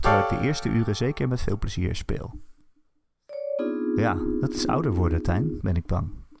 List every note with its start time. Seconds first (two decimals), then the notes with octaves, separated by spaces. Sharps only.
0.04 G4 A4 C#5 D5 F5
3.29 C#5 D5
3.59 B3 C4 D4 D#4 F4 G#4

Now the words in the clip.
Terwijl ik de eerste uren zeker met veel plezier speel. Ja, dat is ouder worden, Tijn, ben ik bang.